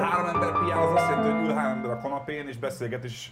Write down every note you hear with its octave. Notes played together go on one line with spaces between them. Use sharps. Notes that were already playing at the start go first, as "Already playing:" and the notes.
Already playing: G3
D#6
G2 D6
D6
E3 B5
F5
A3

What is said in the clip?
három ember piál, az azt jelenti, hogy ül három ember a kanapén, és beszélget, és